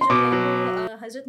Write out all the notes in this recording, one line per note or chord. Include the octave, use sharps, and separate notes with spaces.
C6
B2 D6
F#3